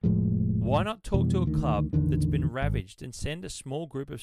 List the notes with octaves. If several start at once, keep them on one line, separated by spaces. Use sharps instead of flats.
F1 A2 F3 G#3
F2 B2 E3 G3
D2 D#3
A1 E2 D3 D#3
G#1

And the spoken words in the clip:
Why not talk to a club that's been ravaged and send a small group of